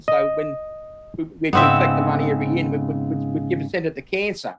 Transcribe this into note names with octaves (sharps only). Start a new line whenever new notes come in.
D#5
G#2 C#3 B3 C4 E5